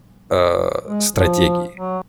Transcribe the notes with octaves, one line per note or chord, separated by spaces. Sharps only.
G#3
F3
F#3